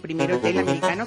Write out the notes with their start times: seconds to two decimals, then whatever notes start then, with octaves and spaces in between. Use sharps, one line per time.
0.19 C#3
0.31 B2
0.43 A2
0.55 F#2
0.67 C#3
0.82 F#3